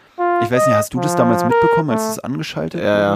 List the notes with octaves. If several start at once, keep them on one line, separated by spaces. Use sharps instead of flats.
F4
D#5
F3
A#4
A3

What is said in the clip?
Ich weiß nicht, hast du das damals mitbekommen, als es angeschaltet Ja, ja.